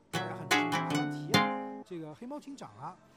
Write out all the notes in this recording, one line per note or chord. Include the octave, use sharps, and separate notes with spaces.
A#2 F#3 E5
D4 F#4 G#4 C#5 E5 F5
E3 C4 E4
D3 F#5
G#3 C4 D5 D#5 F5